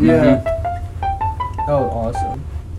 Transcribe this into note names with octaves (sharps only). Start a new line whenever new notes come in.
E5
E5
E5
F5
G5
A5
B5
A5
G5
G5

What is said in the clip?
Yeah. That was awesome.